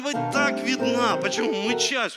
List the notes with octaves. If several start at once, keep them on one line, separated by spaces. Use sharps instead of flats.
B2 D#3 D4 D#4 F5 A5
G3 A3 C4 D4 D#4
A2 C4 A#4
D#3 F#3 C4
G4 A4
E2 F#4 A#4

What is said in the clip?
быть так видна. Почему? Мы часть,